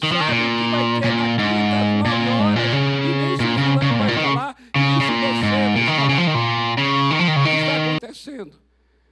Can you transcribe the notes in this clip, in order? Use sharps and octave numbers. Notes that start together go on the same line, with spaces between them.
D#3
F3
D#3
A#2
A#2
G#2
A#2
G#2
A#2
C#3
A#2
C#3
C#3
A#2
G#2
A#2
D#3
C#3
C#3
C#3
A#2
G#2
A#2
D#3
C#3
C#3
F3
D#3
A#2
C#3
D#3
F3
D#3
C#3
D#3